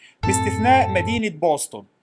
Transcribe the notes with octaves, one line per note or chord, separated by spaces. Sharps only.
F#2 A2 C4 A4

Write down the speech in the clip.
باستثناء مدينة بوسطن